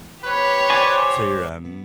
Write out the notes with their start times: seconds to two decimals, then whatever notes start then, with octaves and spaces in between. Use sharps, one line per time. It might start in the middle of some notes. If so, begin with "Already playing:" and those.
0.24 G4 B4 C#5
0.70 C5 D5 G#5